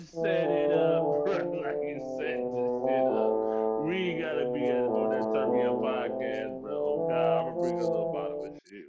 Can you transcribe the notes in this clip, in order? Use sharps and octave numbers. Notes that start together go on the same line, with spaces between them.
E3
D3
E3
D3
F3
D3
C3
B2
B2
C3
A2
B2
B2
B2
A2
A2
B2
A2
C3
D3
E3
F3
E3
D3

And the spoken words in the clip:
set it up, bro. Like you set the shit up. We gotta be at, on that Turn Me Up podcast, bro. Oh God, I'm gonna bring a little bottle with shit.